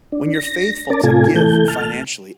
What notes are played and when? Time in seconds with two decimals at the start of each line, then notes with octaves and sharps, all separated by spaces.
0.12 D4
0.34 A#6
0.90 C#4 A#4 D5 A5
1.03 A2 C3 F4 A4 G#5
1.35 E3 A3 A4 G6
1.68 A5 F6